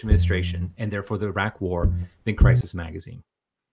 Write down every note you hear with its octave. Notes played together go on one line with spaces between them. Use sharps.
F2
F2
B2